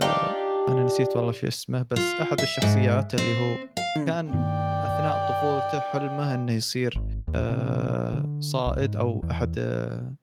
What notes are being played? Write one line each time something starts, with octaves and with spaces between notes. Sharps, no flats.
D4 D#4 F4 G4
F4
E5
G#2
C4
F5
G2 D#3 A#3 D5 G5
G#1
D#2
C3
D3
C2
G#2
E2